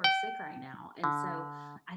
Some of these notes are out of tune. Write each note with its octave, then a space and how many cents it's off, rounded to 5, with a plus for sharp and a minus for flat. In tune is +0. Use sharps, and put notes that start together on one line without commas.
G5 -35
D3 -20